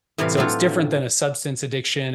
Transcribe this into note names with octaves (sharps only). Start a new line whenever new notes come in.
A2 C3 E3 G3 F5
F#3 C4 D4 F4 C#5